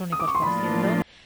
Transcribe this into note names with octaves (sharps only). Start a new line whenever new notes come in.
D#6
D6
C#6
C6
A2 F3 A#3 D4 F4 B5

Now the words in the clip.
únicos, por cierto,